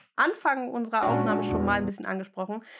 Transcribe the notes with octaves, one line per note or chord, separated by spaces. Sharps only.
A#2 G#3 C#4 D4 F#4
E2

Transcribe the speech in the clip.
Anfang unserer Aufnahme schon mal ein bisschen angesprochen,